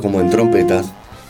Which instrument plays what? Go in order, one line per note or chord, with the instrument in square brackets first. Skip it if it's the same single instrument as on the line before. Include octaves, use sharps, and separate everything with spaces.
[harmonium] F4